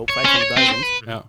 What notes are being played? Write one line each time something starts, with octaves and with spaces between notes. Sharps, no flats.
C#5
C#4 C5
C#5
C4 B4
C5
B4